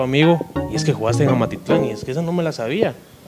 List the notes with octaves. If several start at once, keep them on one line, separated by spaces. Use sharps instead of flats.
G5 A5 A#5 F6
E2 D3 C#4 F#4 A#5
G#2 D#3 A6
A#2 C#4
E3 F#3 C#4 D5 C#6 D6
G#3 A#3 C4 E4 G#4 C5